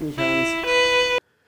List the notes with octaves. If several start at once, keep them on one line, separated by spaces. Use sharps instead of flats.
E4
B4